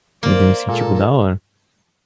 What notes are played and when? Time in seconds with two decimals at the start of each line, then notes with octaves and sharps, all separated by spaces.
0.23 D#3 A#3 C5 D5
0.69 A#2 G#3 F4 A4 A#4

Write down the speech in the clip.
Me deu um incentivo da hora.